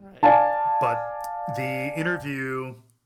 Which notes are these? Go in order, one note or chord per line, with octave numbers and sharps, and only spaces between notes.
D5 F5 G#5 A5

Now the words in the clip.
Right. But the interview